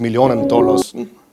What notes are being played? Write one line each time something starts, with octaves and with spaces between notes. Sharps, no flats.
C#4
C#4
F#4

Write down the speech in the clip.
Millionen Dollar.